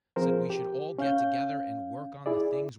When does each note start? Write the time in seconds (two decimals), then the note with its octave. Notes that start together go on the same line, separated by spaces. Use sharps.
0.16 F3 C4 G#4 A#4 C5
0.50 G4
0.99 C#4 F5 G6
2.26 E4 G#4 D5